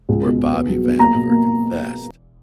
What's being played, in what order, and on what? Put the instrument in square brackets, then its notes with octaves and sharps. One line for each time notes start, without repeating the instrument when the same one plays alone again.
[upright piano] C#2
B2
B2
B3
F#3
B3
A#3 A#5
B2
A#3